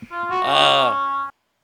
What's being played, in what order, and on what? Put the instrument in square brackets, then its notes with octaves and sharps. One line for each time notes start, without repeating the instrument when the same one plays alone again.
[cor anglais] F4
F#4
C#4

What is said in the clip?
Uh,